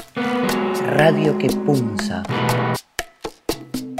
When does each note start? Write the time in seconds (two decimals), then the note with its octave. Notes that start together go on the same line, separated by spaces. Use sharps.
0.17 A#3 B3
0.43 F#3 G#3
2.29 B2 E3 G#3 A3 G4 B4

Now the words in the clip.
Radio que punza.